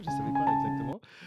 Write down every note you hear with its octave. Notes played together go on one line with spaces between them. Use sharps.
C#3 G#5
C#3
G#5
C#3 A5
C#3